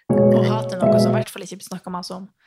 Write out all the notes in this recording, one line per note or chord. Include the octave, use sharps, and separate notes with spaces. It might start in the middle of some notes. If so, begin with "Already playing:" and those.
B2 G#3 C#5
B2 G#3 E5